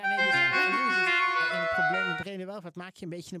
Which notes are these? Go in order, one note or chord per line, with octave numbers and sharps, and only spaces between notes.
G5
C5
F4
F#4
C#6
F#4
F4
C#6
B4
E5
F#5
A#4